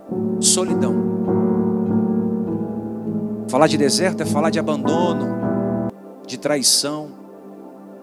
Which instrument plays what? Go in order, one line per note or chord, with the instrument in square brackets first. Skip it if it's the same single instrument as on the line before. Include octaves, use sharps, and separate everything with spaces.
[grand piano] A2 F#3 A#3
A2 F#3 A#3
A2 F#3 A#3
A2 F#3 A#3
A2 E3 G#3
A2 E3 G#3
A2 E3 G#3
A2 E3 G#3
A#2 G3 B3 E4
A#2 G3 B3 E4